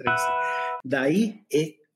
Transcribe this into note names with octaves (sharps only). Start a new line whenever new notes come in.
B4 E5 F#5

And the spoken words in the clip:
Dice, daí é